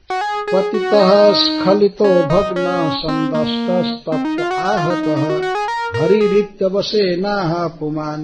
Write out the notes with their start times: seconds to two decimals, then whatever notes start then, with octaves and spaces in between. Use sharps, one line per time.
0.10 F#4
0.21 G#4
0.47 G#4
0.74 F#4
0.94 C#4
0.99 D#4
2.04 C#4
2.30 D#4
2.56 C#4
3.08 C4
3.34 A#3
4.12 C4
4.25 D#4
4.38 F4
4.51 F#4
4.65 F#4
4.77 F4
4.90 D#4
5.03 D#4
5.16 D#4
5.30 F#4
5.42 F#4
5.55 G#4
5.68 A#4
5.94 A#4
6.20 G#4